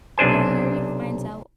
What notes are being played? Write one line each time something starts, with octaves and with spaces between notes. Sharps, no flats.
B1 C3 D4 C5 G#5